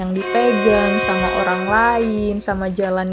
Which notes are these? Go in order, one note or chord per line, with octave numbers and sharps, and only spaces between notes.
F#4 C5 D#5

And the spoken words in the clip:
yang dipegang, sama orang lain, sama jalan